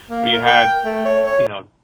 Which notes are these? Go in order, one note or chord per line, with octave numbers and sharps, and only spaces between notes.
A#3
A#4
G5
A3
C#5
C#5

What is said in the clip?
where you had, you know,